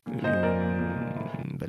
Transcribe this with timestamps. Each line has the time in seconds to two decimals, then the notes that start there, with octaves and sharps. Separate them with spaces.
0.06 A#2
0.24 A#2 C5 D#5
0.43 A#2 A#4 D5
0.61 A#2
0.79 A#2
0.98 A#2
1.16 A2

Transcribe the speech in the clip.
euh, bah,